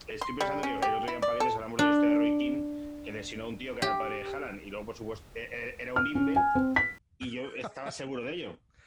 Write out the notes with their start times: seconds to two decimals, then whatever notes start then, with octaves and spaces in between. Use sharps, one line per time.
0.21 C6
0.41 G3
0.63 C#4
0.82 G4
1.08 E4
1.22 D5
1.40 A4
1.79 D4
3.82 G4
5.96 F6
6.15 C#4
6.36 G#5
6.55 C4
6.76 B6